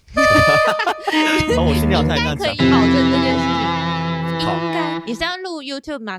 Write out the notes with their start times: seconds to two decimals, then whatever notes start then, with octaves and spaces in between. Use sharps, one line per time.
0.17 D5 D#5
1.14 D#4
1.51 D#2
2.60 F2 C3 E3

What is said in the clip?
对哦，我去年好像也这样讲应该可。以保证这件事情。好应该你是要录 YouTube 嘛？